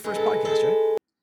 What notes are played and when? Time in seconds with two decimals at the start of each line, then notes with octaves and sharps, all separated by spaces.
0.04 G#3 B4
0.16 A4
0.26 B4
0.44 G#3 A4